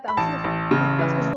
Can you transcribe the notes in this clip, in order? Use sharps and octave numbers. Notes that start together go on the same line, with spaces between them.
B5
A1 A5
A1
C#3
E3